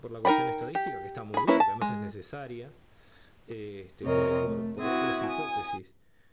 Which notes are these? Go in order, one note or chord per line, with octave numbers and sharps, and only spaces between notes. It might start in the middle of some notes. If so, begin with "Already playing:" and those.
D#4 A#4 D#5 G5 B5
G4
G#4 B5
A#3 C#4 E4 B4
A5
G#3
F2 C3 C4 A#4 C#5 D#5
A3
C4 E4 F#4 D#6 G#6
G#5 D#6